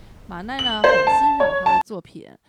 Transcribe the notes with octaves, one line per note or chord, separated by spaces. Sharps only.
F#7
C5
A5
C#5
A5